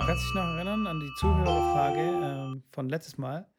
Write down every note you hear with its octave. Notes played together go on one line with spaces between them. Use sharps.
B1 D6 E6 E7
D#2 A5
F4 A4 G5 E7 G7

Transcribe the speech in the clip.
Du kannst dich noch erinnern an die Zuhörerfrage ähm, von letztes Mal.